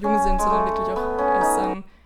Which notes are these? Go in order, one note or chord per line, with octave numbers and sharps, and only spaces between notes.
C#4
G#3
A3
B3
C#4
D#4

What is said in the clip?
jung sind, sondern wirklich auch als ein